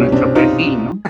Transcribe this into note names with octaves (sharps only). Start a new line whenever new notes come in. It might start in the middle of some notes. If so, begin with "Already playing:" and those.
Already playing: C2 B2 G3 C#4
C4 D4
D#4 F4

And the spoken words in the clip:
nuestro perfil, ¿no?